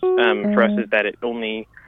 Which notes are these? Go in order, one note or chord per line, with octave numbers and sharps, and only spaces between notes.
F#4
G#3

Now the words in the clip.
um, for us is that it only